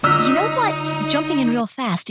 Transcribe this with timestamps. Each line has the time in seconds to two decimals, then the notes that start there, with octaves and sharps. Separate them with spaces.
0.04 D3 D#4 F4 D5 E6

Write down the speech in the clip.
You know what? Jumping in real fast.